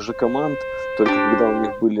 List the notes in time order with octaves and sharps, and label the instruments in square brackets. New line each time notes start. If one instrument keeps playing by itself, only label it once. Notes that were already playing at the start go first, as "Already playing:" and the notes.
[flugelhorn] C5
[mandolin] D4 G4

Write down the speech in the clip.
же команд, только когда у них были